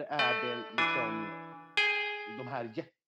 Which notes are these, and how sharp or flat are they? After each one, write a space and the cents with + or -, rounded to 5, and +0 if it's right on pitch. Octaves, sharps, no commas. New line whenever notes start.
A3 +0 D5 +45
E3 +0 D4 +0 G#5 +0
G#4 +0 G5 +40